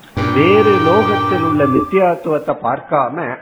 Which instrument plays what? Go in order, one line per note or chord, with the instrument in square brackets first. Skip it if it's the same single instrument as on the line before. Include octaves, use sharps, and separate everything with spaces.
[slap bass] G2 A#2 [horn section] C#4 A#4 G5 [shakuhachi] D6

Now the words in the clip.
வேறு லோகத்தில் உள்ள மித்தியாத்துவத்தை பார்க்காம